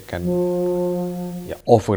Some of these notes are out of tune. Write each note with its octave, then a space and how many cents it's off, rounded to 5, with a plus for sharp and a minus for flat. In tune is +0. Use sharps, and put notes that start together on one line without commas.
F3 +30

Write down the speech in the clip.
can yeah, offer